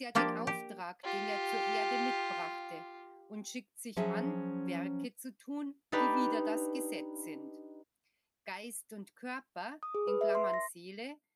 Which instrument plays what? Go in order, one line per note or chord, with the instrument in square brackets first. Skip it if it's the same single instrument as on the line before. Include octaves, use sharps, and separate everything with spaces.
[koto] F3 A#3 D4 G4
G4
[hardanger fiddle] F4 G4
[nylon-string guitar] F3 F#3 C#4 G#4 E5
[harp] D4 D#4 G4 B4
[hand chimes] D#6
G#4
B4
E5
C6
A#6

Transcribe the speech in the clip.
er den Auftrag, den er zur Erde mitbrachte, und schickt sich an, Werke zu tun, die wider das Gesetz sind. Geist und Körper, in Klammern Seele,